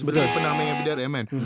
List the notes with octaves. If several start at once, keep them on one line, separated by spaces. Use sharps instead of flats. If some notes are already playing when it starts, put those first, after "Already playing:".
B3 G#4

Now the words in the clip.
Sebelum Betul. pernah main dengan PDRM kan?